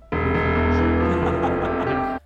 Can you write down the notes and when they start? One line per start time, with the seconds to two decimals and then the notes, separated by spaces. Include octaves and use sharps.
0.12 E1
0.34 E1
0.56 E2
0.78 E3
1.00 F3
1.22 F1
1.43 F2
1.65 C3
1.87 G4